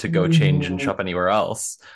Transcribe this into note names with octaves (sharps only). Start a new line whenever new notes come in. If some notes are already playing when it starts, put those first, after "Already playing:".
E3
D3
C#3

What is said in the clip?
to go change and shop anywhere else.